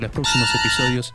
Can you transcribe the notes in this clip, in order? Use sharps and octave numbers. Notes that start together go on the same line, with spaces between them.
A5 A#5 F6 F#6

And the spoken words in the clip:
los próximos episodios,